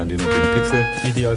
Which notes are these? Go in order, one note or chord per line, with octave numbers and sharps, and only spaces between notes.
A#3 A#4
G#5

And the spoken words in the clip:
an den und den Pixel. Ideal